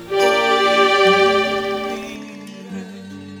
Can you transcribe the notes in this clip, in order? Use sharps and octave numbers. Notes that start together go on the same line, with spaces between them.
G4 D5 G5